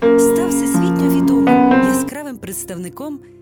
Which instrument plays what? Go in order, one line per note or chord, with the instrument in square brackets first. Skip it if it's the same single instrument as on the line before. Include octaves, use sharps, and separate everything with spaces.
[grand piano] F#2 [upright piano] A#3
[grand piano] C#3
C#3
F3
F#2
C#3
[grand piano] F#2 [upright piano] B3
[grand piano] C#3 [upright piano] C4